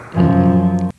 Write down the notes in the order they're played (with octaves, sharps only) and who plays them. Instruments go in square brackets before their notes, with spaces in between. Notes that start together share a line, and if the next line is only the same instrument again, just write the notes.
[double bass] F#2 F3